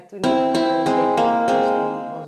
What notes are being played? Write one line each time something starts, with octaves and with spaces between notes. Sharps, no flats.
C4 E4
C4 E4
G#3 C4
A#3
G#3 C4